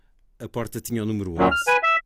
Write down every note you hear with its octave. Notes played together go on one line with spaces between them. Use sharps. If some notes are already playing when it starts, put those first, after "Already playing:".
F#2 A#2 F#3
F6
B4 G#5
E5